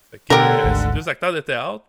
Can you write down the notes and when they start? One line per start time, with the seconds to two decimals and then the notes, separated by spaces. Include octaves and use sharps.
0.30 B2 D3 G4 A#4
0.64 G#1 D2 G#2